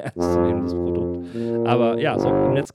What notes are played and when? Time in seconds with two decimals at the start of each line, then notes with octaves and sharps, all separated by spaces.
0.18 F2
0.59 F2
1.33 A#2
2.13 G1